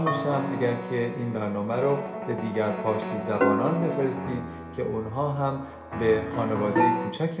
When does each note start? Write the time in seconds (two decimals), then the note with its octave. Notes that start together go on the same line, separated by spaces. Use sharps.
0.06 A2 C#3 A4 E5 C#6
0.29 E3
0.34 C#3 F#3
0.62 F#3 B3
1.73 F#3
1.81 A3
1.89 F#3
1.97 A3
2.05 F#3
2.13 A3
2.22 F#3
2.30 A3
2.38 F#3
2.46 A3
2.55 F#3
2.63 A3
2.70 F#3
2.78 A3
2.87 F#3
2.94 A3
3.02 F#3
3.11 A3
3.19 F#3
3.26 A3
3.35 F#3
3.41 A3 C#4 F#4 B4
3.51 F#3
3.58 A3
3.66 F#3
3.75 A3
3.82 F#3
3.90 A3
3.99 C#3 F#3
4.16 F#2
4.25 E2
5.92 E2 A2
6.13 F#2 B2
6.33 A2 C#3
6.55 B2 E3
6.76 F#3 B3 E4 B4 A5
6.96 B3